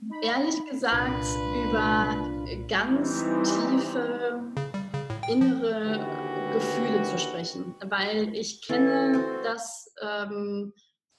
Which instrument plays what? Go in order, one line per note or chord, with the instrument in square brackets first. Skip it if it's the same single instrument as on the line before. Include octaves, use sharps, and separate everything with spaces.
[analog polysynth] D#4 B5
[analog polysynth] C2 A#2 [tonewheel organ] D4 F4 [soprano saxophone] B4
[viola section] E3 G3 C4 D#4
[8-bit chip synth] C#3
G3
C#3
A2
G5
F3
[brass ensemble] D#2 D3 E3 F#4 G4 B4
[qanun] E3 [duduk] A4
[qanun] C4 F#4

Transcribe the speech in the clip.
ehrlich gesagt, über ganz tiefe innere Gefühle zu sprechen, weil ich kenne das ähm,